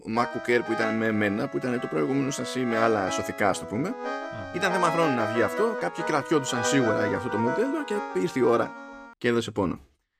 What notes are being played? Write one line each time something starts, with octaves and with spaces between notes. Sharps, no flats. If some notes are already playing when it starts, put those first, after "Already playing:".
A#3 D#5 G5
E4
A#3
G#4
D#5
C#4 C#5 E5
G4
G4
C#4
C#4
G4
G4
C#4
B3
D#4
B3
G4
G#5
C#4 D#5 G5
E4
C#4 E5 G#5
G#4
B3
E4
B3
G#4
C#4 D#5 G5
E4
C#4
G#4
E5
A#3 D#5 G5
C#4 E5 G#5
G#4 D#5 G5
E4 D#5 G5
B3 C#5 E5
E4
B4 D#5
B3
A#4 C#5
G#4
A#3 B4 D#5
D#4
A#3
G4
G#5
B3 D#5 G5
E4 B4
B3 B4
A#4
G4
A#3 B4
A#4
E4 B4
A#3
G#4
C#4 A#4
G4
G4
C#4
A#3
C#4
A#3